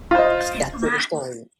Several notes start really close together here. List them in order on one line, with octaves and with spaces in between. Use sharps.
F4 C5 D#5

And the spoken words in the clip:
してやってる人多い。